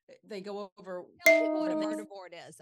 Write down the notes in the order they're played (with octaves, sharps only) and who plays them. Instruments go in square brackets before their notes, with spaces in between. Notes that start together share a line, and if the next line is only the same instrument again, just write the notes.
[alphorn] D#4 [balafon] E5 [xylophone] C7